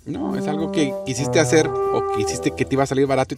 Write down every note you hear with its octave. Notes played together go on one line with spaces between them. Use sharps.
G3
B2
G4
E2